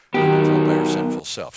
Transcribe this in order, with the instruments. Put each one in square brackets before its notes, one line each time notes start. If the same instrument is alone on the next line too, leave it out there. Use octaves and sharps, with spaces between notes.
[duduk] D#3 [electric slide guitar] B3 D#4 F#4 [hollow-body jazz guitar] G4 [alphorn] A#4